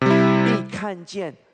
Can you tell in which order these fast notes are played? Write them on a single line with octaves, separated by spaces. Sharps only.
C3 G3 E4